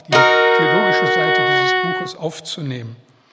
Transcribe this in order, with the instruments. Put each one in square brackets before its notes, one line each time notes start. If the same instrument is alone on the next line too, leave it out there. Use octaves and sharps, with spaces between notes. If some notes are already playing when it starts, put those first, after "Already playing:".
[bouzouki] D#4 A#4 [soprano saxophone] F#4